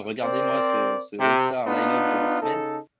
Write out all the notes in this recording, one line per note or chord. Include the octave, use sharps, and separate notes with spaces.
C4 A#4 C5 D5
C3
B3 D4 D#4 F4
C#3 D#4 A4